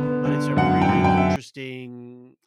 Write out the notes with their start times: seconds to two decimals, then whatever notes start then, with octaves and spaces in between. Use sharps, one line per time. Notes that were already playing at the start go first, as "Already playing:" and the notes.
Already playing: D3 B3
0.25 D3
0.57 F#2 F#5
0.82 G5
0.89 F#2
1.04 G5
1.17 E5